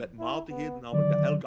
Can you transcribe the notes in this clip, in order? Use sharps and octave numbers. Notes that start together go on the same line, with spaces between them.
E4
B3
D3 D#3 F#3 D5